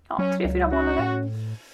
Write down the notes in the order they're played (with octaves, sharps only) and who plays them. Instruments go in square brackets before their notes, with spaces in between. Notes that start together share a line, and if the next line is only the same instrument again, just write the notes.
[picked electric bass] F#3 [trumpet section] C#4
[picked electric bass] C#2
[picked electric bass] C#4 [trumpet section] F#4
[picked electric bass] A2